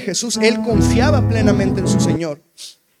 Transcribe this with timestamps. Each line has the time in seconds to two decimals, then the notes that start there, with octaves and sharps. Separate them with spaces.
0.34 A3
0.69 G#1 C#2 G#2 E3 G#3 B3
1.00 G#2
1.37 F1 D2 G#3 B3 C4
1.79 F#2 B2 E3 G#3 A3 C#4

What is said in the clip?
Jesús él confiaba plenamente en su Señor.